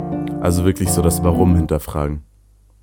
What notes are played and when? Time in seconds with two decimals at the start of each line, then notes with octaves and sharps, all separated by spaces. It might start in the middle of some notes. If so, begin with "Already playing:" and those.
Already playing: D#2 D3 F3
0.12 D4
0.85 F2 D3 F3
1.24 D4
1.33 B3
1.50 D#4